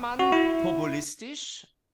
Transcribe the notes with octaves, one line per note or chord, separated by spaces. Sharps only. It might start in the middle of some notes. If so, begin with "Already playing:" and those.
F#4
E4